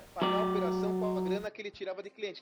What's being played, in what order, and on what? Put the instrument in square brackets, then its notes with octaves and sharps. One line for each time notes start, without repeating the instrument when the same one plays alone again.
[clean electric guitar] F#3 D5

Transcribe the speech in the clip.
pagar a operação com a grana que ele tirava de cliente.